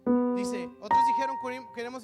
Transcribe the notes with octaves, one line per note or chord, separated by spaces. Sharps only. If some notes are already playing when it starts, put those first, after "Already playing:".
B3
A#5